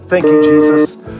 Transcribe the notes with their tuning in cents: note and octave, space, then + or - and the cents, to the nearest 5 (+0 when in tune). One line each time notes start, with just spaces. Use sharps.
D4 +40 A#4 -30